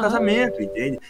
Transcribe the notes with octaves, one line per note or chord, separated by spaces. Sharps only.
G4 B4 D5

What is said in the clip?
casamento, entende?